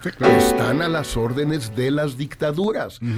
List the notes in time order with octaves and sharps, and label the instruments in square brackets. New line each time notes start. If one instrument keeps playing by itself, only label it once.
[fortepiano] A3 B3 C#4 F#4 G4